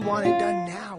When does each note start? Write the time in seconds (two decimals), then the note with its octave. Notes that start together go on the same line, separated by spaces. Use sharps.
0.01 E3
0.13 C#4
0.25 F4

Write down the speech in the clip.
want it done now.